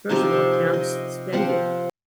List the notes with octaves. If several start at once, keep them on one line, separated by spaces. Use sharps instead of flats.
C3 F3 D#4 A5
D#5
F3 C4 F#5